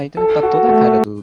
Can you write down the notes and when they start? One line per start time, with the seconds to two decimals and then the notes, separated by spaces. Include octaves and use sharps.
0.17 A4
0.43 F#4
0.69 A3